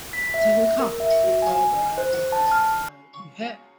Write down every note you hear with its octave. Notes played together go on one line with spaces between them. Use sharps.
B6
E5
A#4
E5
F#4
G#5
C5
A5
F6